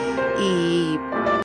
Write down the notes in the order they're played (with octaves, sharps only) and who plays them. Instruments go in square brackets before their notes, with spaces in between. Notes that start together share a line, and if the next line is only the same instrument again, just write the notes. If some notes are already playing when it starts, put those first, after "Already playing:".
Already playing: [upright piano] D2 C3 G3 A#4
C5
A#1 A2 G3 D5
D5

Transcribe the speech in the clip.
y